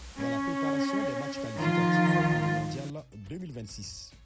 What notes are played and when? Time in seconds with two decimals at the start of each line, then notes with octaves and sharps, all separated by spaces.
0.18 C#4
1.58 D#3 F3 F4